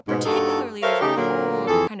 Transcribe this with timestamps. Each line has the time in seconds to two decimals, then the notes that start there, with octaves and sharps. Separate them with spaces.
0.08 G#2 B2
0.26 G2 A#3 D#4 F#4 A4
0.82 A4 A#4 C5 C#5 E5 F5
1.01 C#3 A3 D#4 G4
1.16 A#2 D3 F#3 A#3
1.67 F2 E3 G#4 A4